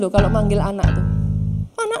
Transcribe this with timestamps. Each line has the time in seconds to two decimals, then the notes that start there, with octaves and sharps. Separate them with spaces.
0.18 E1 E2
0.83 G#1 F2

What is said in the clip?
loh kalau manggil anak tuh. Anak